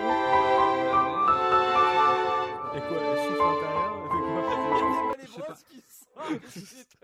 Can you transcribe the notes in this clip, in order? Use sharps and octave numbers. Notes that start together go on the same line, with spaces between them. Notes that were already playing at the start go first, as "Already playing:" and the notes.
Already playing: E4 G4 C5 G5 B5
A5
B5
C6
D6
F#4 A4 C5 F#5 A5 E6
E6
D6
D4 A4 D5
C6
C6
A3 C4 E4 C6
B5
B5
C6